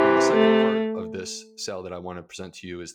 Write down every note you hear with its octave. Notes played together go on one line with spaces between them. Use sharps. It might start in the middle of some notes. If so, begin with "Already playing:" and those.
Already playing: C3 E3
A3